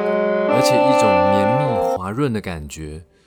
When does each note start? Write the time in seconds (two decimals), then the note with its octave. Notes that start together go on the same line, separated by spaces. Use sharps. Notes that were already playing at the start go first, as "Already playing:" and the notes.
Already playing: F#3 G#3
0.48 C4 D4
1.64 A#3 C4